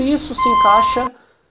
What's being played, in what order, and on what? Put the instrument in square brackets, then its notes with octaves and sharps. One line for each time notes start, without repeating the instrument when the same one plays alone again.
[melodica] C6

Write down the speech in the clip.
isso se encaixa,